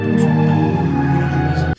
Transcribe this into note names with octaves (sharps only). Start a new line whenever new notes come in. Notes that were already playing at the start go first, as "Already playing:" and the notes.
Already playing: G#2 D#3 G3 A#3 A5
G#5
E2 C#3 F3
F#5
E2 C3 D#3